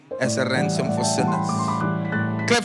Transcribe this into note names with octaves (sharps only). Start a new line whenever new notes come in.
C5
A2 D5
E3 G3 D5 F#5
E5
A2 D5 F#5
A5
E5 G5
E3 G3 F#5 A5
C6
G5 B5
A2 D6
C6
B5 D6
E3 G3 D6 F#6
B6
A2 F#6 A6
B6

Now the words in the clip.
as a ransom for sinners. Clap